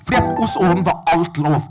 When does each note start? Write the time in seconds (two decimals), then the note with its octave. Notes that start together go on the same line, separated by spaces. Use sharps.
0.14 G2 E3 B3 A5
0.24 G5
0.36 A5
0.48 G5
0.59 G2 E3 B3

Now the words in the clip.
Fordi at hos Åren var alt lov.